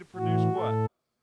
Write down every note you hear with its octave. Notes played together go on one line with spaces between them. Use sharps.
A2 E3 F#4
A2 A4